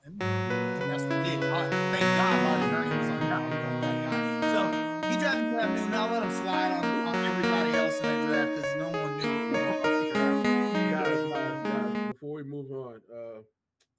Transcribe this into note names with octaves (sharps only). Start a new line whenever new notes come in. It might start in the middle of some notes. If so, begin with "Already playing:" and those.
G#2 F#3
A#2 B4
C#3 B4
E4
B4
F#3
B2 F#3
A#2 B3
A#2 G#4
A#2 D#3
B2 D#4
D#3
D#4
A#3
E3 D#4
D#4
F#3 D#4
A#3 D#4
F#3 C#4
A#3 C#4
F#3
D#4
A#3
F#3
A#3 D#4
C#5
A#3
C#5
C#5
G#4
A#3 E4
D#4 C#5
D#4 A#4
G#3 C#4
G#3 B3
F#3 D#4
D#3 A#4
C#3 D#4
G#3 A#3
G#3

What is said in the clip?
And and, and that's what he did. I, thank God Marty Hurney was like, no, we want that guy. So he drafted Cam Newton. I'll let him slide on, on everybody else in that draft because no one knew what was going on in that draft. guys, guys, guys, before we move on, uh,